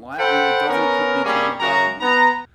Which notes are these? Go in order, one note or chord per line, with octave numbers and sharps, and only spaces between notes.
A4 C5 F#5 G5 B5
B3 C#4 A#4
G3 A#3 C#4 G#4
F#2 C#3 F#4 A#4 A#5
B3 A#5